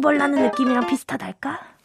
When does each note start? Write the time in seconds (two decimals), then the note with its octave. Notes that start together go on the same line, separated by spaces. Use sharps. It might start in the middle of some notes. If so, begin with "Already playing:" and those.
0.15 F#4 F5
0.36 D#4 E4 G#4 G5
0.53 D5
0.66 C#5 D6
0.81 F4 F5 A5